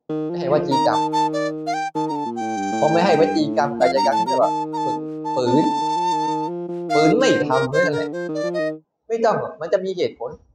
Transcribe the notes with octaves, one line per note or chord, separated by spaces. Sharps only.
D#3
F3
F3
D#3 A#5
A5
A5
D5
F5
G5
D#3 A5
D3 A#5
A5
A#2
G5
A2
G2
A2
A2
A2
G2
A2
A#2
F2 F5
G2 A#5
A#2
A2 A5
C3 A#5
D#3 A5
A#5
A5
A5
A5
D3
D#3
F3
D#3
D#3
F3
F3
D#3 F5
D3
D#3 C5
D3
A#4
C5
D3
A#4
F3 C5
D#3
D5
F3
D#5
D#3